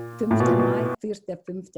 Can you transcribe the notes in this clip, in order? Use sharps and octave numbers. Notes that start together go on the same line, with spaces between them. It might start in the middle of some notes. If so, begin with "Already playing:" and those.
Already playing: A#2
A2
B2
A#2
B2